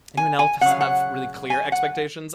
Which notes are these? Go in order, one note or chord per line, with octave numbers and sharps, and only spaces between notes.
G#5
G#5
C#3 F#3 F#5
F5
F#5
G#5
F#5